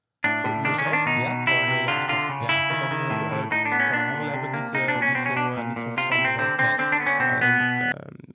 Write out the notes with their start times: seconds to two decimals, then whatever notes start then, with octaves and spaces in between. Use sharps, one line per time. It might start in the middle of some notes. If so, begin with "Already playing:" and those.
0.24 A2 D4
0.45 A2
0.65 D#3 D4
0.79 C#4
0.85 D#3
0.93 D4
1.06 B2 D#4
1.26 B2
1.47 C3 E4
1.68 C3
1.88 D3 F4
2.08 D3 F4
2.29 C#3
2.49 C#3 E4
2.70 D#3
2.91 D#3
3.10 A2
3.31 A2
3.51 A2 D#4
3.65 D4
3.72 B3
3.80 C#4
3.92 A#2 D4
4.14 A#2
4.34 C3
4.54 A#3
4.74 A#2 D#4
4.88 D4
4.95 A#2
5.02 C#4
5.15 B2 C4
5.26 C#4
5.36 B2 D4
5.57 A#2
5.76 A#2
5.97 C3 F4
6.12 E4
6.18 C3
6.25 C4
6.38 D3 C4
6.58 D3 C4
6.79 D3 C4
6.92 D4
7.00 B3
7.06 C#4
7.19 B2 C4
7.41 B2 B3
7.61 B2